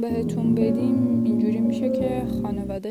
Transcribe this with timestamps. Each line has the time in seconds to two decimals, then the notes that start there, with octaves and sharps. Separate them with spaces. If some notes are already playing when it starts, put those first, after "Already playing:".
0.09 E2
0.26 E1
0.44 A#2
0.61 C#4
0.79 A#2
0.95 A#2
1.13 A#2
1.30 G#3
1.48 A#2
1.65 C#4
1.82 C4
2.00 C2
2.17 A#2
2.34 C2
2.51 C2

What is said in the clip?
بهتون بدیم اینجوری میشه که خانواده